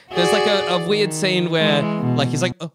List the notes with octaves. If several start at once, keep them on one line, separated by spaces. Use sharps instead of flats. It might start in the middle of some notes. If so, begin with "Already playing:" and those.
F#4 G#4 D5
D#3
E3 G#3
B2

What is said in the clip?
There's like a, a weird scene where like he's like,